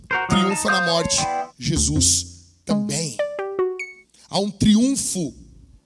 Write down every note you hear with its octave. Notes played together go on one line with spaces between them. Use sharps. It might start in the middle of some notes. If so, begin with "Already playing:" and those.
F#4 A#4 C5
F3 F#3 D#4 D#5 F5
D#4 A5
C5 F5 C6 D#6 G6
C#5 A5 C6
B3 E4 D5 G5 C6
D2
F2
G#3
D5
G4
F#4
C#7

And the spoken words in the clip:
triunfa na morte, Jesus também. Há um triunfo